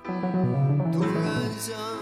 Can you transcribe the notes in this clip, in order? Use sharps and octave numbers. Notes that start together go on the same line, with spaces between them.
F#3
F#3
F#3
B2
C#3
D3
F#3
E3
F#3
E3
D3
B2